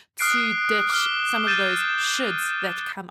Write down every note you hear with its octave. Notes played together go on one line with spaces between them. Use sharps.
D#6 F6 F#6 C7 D7
D6 F6 G7
G6 A6 D#7 E7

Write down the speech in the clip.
to ditch some of those shoulds that come